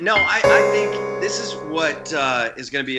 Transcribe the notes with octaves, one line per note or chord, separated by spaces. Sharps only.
C7
C2 G#3 B3 C#5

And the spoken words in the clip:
no, I, I think this is what uh, is going to be